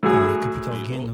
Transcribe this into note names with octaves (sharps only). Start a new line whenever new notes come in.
A2 F#3 G#4